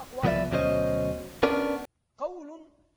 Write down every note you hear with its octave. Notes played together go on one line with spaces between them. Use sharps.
C2 F3 B3 B4 D5 E5
D2 B2 F#3 C#4 C5 D#5
B3 C#4 D4 A#4 D5